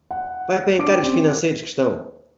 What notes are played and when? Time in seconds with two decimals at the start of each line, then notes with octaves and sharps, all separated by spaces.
0.11 F#5
0.79 D4 D6 D7
1.00 C4 C#4 G4